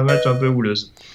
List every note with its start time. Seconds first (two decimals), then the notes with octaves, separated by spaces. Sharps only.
0.09 B4 D#5